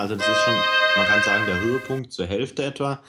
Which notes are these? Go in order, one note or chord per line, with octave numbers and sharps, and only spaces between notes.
C5 D#5